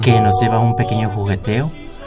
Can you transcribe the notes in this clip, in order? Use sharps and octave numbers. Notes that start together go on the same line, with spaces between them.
F#4 A4 A#4 F#5 D6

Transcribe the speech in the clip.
que nos lleva a un pequeño jugueteo.